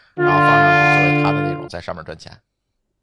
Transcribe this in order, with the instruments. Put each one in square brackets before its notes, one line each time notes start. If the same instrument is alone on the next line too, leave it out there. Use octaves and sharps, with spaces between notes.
[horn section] D3 F4